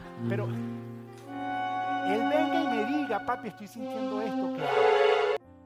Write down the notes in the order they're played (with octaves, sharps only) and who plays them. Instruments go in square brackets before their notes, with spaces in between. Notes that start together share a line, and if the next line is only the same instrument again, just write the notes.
[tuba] A#2
[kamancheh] C#4 F#5
[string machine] C4
G#4 A4 B4 C#5 F5 F#5